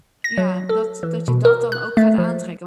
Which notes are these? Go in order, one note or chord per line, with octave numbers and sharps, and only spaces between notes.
A#6
F#3
A4
E3
B2
A#4
F#6
A3
F3